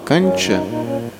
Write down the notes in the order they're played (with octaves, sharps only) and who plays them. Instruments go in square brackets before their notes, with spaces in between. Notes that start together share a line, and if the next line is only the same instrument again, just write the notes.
[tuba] F#2 [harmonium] C#4
[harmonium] D#4
[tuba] A#2 [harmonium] D#4
[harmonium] C#4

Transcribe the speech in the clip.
kančią,